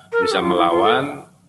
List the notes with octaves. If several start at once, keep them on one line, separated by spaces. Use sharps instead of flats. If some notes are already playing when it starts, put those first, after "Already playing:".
A#4
A4
G4
F4
E4
F4
A4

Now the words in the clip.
bisa melawan